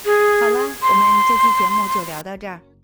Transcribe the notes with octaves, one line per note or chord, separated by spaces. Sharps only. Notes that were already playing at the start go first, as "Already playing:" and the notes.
G#4
C6